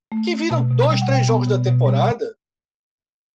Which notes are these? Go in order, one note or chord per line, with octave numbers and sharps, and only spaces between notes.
A3
A3
B2 A5
B2
G3 G5
F#5
B2
G5
B3
B2
B2
G3